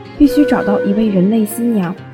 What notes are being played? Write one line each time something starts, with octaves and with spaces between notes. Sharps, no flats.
B4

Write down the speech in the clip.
必须找到一位人类新娘，